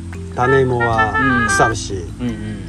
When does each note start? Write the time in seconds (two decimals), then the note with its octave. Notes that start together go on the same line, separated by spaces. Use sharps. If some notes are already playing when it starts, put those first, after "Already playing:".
0.43 G#4
0.47 A4
0.80 A#4
0.98 A4
1.14 A4
1.22 G#4
1.30 G4
1.39 G#4
1.48 G4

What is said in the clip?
種芋はうん。腐るし、うんうん。